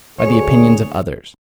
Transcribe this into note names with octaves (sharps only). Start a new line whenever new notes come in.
D2 G#4 C#5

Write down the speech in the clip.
by the opinions of others.